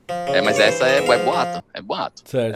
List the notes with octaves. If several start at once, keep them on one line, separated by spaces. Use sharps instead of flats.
F3
C#3
G2 D5
C#5
E3
C5
E3
D#5
G#2 E5
F5
F3
F3